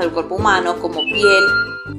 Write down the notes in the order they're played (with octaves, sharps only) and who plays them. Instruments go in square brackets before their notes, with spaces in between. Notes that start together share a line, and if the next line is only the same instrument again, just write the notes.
[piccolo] F#7
E7
F7
F6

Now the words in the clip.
del cuerpo humano, como piel,